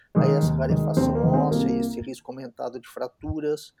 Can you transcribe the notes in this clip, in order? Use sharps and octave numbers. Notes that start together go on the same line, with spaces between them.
D#3 G#3
D#2
D#3 G#3
D#2 C4
A#3
D#3 G#3
C4
C2 A#3